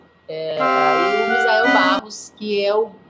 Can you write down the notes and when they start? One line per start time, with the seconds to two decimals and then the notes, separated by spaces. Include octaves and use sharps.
0.60 C4 G4 F5
1.30 F#5
1.64 C4 C#4 D#5 B5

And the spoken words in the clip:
é, aí o Misael Barros, que é o,